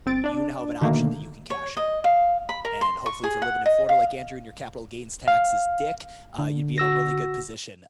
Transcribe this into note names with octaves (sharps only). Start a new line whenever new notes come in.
G1 C4 A6 D7
D4 D5
B2 D3 D#3 A3 A#3
C#5
D#5
F5
B5
A#4
C6
C#6
G#4
F#5
D#5
F5
F5
D3
F#4 E6 A#6